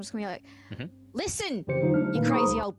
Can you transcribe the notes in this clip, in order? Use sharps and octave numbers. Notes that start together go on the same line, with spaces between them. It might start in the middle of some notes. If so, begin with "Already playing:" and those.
F2 C#3 E3 G4 C5 C#7
D3 F#3 D#4 F4 C5
A3 D4 F6
A#2 D#3 A#3 D#4 B4
G#4 C5 A#5 B5 C#6 D#6
C#2